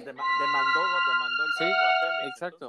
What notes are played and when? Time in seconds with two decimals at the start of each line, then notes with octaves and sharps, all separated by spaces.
0.20 C6 F6 B6
1.58 E5 F#5